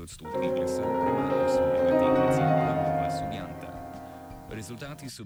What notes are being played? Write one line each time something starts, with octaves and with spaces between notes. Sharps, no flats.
A#4
F#3 C4 C5
F2
F2 A#4
A#4
C#3 G#4
A#4
F#3 C4 C5
F2
F2 C4 C5
D#4 D#5
C#3 F#4 F#5
F#4 F#5
D#3 F#5
F5
F2 D#5
F4 F5